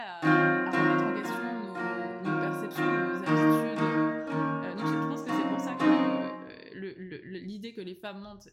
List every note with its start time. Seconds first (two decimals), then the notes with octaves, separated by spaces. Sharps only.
0.22 D#3 F#3 C4 F4
0.73 D#3 F#3 C4 F4
1.23 F#3 A#3 F4
1.75 F#3 A#3 F4
2.25 D#3 F#3 C4 F4
2.75 D#3 F#3 C4 F4
3.26 D#3 A#3 D#4
3.76 D#3 A#3 D#4
4.27 D#3 A#3 C#4
4.78 D#3 A#3 C#4
5.28 C#3 F#3 C4 D#4
5.79 C#3 F#3 C4 D#4